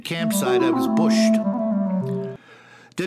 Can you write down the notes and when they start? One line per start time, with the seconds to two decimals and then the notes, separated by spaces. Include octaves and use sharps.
0.19 A3
0.32 G3
0.45 F#4
0.60 E4
0.74 C4
0.87 A3
1.16 A3
1.38 A3
1.44 G3
1.53 B3
1.59 A3
1.72 G3
1.87 F#3
2.01 C3